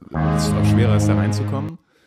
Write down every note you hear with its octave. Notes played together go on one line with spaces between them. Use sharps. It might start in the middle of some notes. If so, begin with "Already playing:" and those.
D#2 G#3
G#2